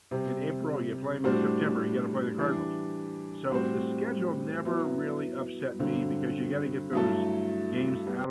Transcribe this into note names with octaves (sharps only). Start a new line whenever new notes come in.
C3 G3 C4 G4
A2 G3 D4 F#4 C5
E3 G3 D4
A2 G3 C4 F#4 C5
F#3 B3 E4
G2 D3 F#3 C4
G2 F#3 A3 E4 A4
G3 B3 F#4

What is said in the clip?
in April or you play them in September, you got to play the Cardinals. So the schedule never really upset me because you got to get those games out